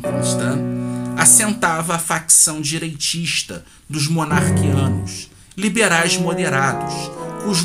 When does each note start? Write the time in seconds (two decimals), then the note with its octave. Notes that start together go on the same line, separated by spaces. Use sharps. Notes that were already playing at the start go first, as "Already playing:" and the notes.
0.04 B2 F#3 D5
4.30 G2 D3 F#3
5.82 F#3
6.62 D3 F3 A#3 G#4
7.16 E3 A3 B3 D#4 E4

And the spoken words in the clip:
Constant, assentava a facção direitista dos monarquianos, liberais moderados, cujo